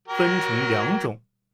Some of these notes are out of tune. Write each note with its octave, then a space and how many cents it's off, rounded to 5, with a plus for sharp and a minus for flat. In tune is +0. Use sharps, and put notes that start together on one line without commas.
F#3 +0 G4 -35 A#4 +25